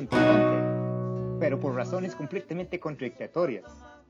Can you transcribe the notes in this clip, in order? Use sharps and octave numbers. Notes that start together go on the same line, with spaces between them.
B2 F#3 D#4 F#4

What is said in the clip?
importante, pero por razones completamente contradictorias.